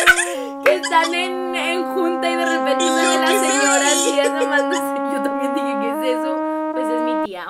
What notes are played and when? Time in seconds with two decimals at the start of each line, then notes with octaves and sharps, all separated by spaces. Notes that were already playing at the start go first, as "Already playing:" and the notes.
Already playing: F4
0.35 C#4
1.15 C4
3.54 C#4
5.94 D#4
6.74 D#4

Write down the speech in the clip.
que están en, en junta y de repente sale la ¿qué se ve señora así asomándose. Yo también dije, ¿qué es eso? Pues es mi tía.